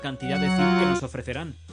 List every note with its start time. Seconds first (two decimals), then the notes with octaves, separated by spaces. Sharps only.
0.20 F#3 F#5
0.59 F4